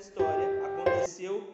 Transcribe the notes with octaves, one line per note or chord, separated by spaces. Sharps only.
G4
C5